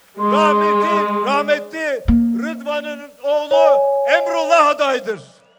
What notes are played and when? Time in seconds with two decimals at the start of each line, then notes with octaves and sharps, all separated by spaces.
0.19 G#3 C6
2.08 A#3
3.51 C#5 G#5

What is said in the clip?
Rahmeti, rahmetli Rıdvan'ın oğlu Emrullah adaydır.